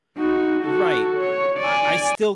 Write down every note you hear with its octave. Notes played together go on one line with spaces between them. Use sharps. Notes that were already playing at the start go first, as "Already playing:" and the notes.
D#4 F#4
F#4 A4
C#5
D5 G#5